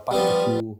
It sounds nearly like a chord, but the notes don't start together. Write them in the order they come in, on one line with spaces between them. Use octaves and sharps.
G3 B3 F3